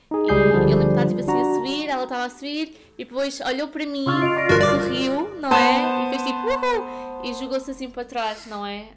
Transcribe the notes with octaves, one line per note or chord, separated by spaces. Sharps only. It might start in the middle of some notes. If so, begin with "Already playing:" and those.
D#4 G#4
C#2 G3 G#4 G6 C7
D3 F3 G3 D4
D4 F#4 A#5
C#3 F4 C6 C#6 E6 F6
D#5 D7 F7
D5 C#6 A#6 D7
G1 F#4 A#4 A5 F#6 A#6
D5 D6
B3 C5 A5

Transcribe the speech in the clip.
E eu lembro que estava tipo assim a subir, ela estava a subir e depois olhou para mim, sorriu, não é? E fez tipo uhul! E jogou-se assim para trás, não é?